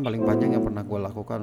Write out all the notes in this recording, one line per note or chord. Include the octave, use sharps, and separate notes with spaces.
A2 F#3 B3 E4 C5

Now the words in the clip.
paling panjang yang pernah gue lakukan